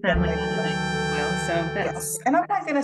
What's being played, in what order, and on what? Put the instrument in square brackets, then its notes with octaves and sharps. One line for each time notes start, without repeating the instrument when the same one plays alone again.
[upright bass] D2 [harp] D#3 F#3 G3 [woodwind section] E3 F#4 A4 [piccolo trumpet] G5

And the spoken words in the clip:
family as well so that's yes. and i'm not going to